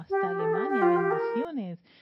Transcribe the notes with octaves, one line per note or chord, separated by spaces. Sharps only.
G4
G4
A4
G4
G4
F4
G4
A#4